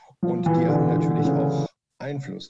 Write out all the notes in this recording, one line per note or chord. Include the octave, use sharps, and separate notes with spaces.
F3
E3
D3
D3
D3
C#3